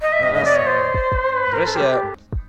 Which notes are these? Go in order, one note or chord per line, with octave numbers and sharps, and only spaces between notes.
D#5
E5
D#5
D#5
D5
C#5
C5
B4
A#4
A4
G4